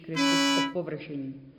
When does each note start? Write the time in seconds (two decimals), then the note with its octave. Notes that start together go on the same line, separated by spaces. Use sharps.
0.15 C#4 E4 B4